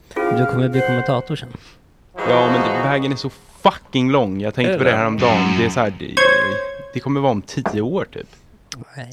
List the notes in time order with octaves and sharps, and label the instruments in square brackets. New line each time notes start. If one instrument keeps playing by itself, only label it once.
[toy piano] C#4 F4 G#4 [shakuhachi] F5
[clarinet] C5 [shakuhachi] F#5
[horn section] E3 F3 G#3 D#4 F#4
[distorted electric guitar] F#2
[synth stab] C5 C#5 G#6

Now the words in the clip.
Men du kommer bli kommentator sen. Ja, men det, vägen är så fucking lång. Jag tänkte på det? här om dagen. Det är så här, det, det kommer vara om tio år typ. Nej.